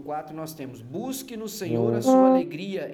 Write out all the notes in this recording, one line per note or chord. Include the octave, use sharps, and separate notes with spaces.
A#2
C4